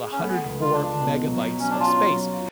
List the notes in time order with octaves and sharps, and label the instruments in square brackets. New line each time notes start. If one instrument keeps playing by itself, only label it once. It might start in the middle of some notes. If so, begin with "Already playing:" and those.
Already playing: [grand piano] G#4
[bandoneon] C#4
[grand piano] A3 [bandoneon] B3
[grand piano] C#2
[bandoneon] F4
[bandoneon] D4 [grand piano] F4
[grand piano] B2
F#3
F#3
[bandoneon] C#4
D4
[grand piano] C#4 [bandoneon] F4
[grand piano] F#3
F4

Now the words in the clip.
104 megabytes of space.